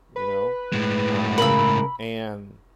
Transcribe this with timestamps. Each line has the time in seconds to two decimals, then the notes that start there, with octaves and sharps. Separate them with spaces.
0.16 B4
0.73 A2 G#3
1.38 C#3 A#4 B5 E6